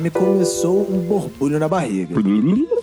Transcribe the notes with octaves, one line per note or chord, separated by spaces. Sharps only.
F4 G4 B4 D5